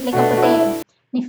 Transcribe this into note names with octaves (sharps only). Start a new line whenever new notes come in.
B2 A3 D4 F#4
F#4
E4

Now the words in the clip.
లేకపోతే నీ